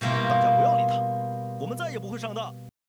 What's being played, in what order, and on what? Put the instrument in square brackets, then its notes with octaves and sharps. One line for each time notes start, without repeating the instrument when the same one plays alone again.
[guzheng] B2 G3 A#3 E4 F4